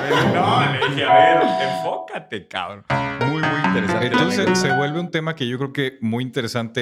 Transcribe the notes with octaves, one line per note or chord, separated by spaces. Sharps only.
A2 E3 F3 G3 G#3 C4
E5 F#5 B5
C#2
A#4
D#3
F#2
F3
B3
F#3
F#5